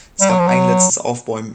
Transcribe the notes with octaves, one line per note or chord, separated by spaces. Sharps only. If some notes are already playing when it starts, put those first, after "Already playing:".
G3
F#3
F3
F#3